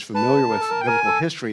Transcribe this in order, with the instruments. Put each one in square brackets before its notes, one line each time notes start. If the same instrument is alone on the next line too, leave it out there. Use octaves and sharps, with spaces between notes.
[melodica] B4 [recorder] A5
[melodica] A#4
A4
A#4
[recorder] G5
[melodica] A#4 [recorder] G#5
[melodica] A4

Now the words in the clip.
familiar with biblical history